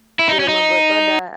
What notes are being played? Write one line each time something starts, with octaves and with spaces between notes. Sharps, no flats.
E4
D#4
C#4
D#4